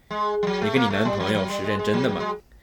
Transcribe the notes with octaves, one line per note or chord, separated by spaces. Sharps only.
G#3
G3
F#3
A3
A#3
A3
G3
F#3
F#3
G3
G#3
G#3
F#3
F#3
G#3